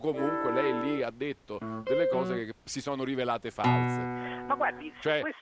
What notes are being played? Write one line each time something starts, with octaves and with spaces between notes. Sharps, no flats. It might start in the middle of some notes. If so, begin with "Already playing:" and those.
G3 D4 E4 A4
A2
C5
F#3
B2